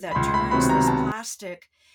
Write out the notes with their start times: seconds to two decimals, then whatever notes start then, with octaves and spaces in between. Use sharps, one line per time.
0.11 B5
0.15 C#2 C6
0.28 C6
0.34 B5
0.51 C3 D#3 F#3 B3 B5
0.69 A#5
0.87 A5